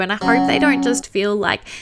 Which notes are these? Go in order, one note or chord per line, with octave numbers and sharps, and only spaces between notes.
F#3 C#4